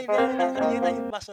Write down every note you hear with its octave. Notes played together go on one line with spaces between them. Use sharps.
G#3
A#3 C4
F3
C4
D#3 A#3
F3